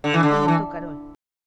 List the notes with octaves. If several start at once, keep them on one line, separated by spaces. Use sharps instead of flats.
D3
E3
D3
E3